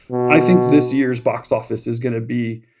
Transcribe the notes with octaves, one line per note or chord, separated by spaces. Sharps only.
B2